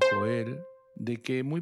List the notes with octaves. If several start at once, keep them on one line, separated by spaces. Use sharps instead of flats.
C5